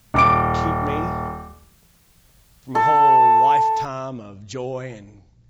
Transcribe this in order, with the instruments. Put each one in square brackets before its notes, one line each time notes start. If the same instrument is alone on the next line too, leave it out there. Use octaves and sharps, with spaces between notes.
[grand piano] D#1 D6 D7
[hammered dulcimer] A4